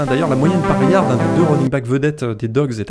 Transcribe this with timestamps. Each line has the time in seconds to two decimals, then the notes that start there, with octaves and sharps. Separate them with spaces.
0.07 C4
0.26 A2
0.44 G3
0.64 G3
0.82 C4
1.01 A2
1.20 E3
1.40 C4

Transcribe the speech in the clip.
Hein. D'ailleurs, la moyenne par yard d'un des deux running back vedettes euh, des Dogs est